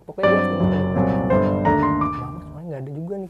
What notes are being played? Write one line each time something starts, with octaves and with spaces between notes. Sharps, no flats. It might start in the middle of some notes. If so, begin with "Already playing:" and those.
G2 F#3 C4 D5
F#1 F#2 F#3
C2 A#2 F#3 C4
G1 G2 F#3 C5
D#2 D3 A3 D4 A#5
C6
D6